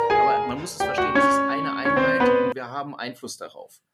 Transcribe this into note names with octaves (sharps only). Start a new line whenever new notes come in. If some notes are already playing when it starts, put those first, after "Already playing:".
Already playing: A#4 A#5
G#4 G#5
G4 G5
F#4 F#5
C#4 C#5
C#4 C#5
C4 C5
B3 B4